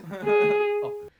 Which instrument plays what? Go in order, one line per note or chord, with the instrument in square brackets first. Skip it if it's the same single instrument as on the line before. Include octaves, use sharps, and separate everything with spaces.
[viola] G#4